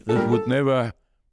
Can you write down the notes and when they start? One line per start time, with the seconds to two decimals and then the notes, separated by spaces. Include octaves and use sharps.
0.09 A4
0.15 A#2 G3 A#4
0.32 A4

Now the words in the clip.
this would never